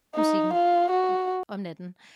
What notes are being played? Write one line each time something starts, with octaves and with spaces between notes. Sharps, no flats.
D#4
F4
F#4